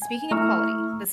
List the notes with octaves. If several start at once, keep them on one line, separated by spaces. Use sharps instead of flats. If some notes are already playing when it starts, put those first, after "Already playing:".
G#5
A3 E4 A#5 C#6 E6 F6